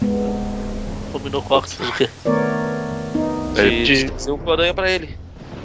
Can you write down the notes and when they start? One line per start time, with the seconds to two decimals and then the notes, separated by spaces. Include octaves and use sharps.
0.02 G#3 B3
2.25 D#3 A3 B3 A#4 C#5 D5
3.15 B3 D#4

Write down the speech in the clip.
Combinou com o Octopus o quê? De, De- de ser um pra ele.